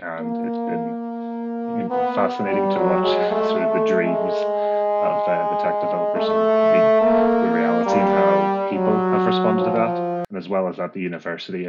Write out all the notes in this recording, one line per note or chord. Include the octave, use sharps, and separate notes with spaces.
A#3
B3
G3
F#3
G#3
A3
A3
G#3
A3
A#3
G3
F#3
F3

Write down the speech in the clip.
And it's been fascinating to watch sort of the dreams of uh, the tech developers and meet the reality and how people have responded to that and as well as at the university.